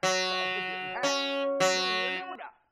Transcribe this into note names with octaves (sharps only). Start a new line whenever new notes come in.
F#3
C#4
F#3